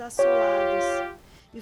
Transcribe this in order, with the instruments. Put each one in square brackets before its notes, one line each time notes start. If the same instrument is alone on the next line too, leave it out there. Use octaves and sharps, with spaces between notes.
[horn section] F4 G4 [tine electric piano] C#5